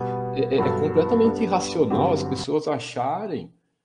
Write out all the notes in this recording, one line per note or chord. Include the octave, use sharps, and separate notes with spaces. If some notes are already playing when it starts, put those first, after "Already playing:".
Already playing: B2 G3 B3
G2 F#3 B3 F#4 A4
G3 B3 D4
G2 D3 F#3 C4 G4